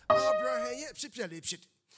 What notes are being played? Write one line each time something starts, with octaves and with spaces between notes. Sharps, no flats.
D#5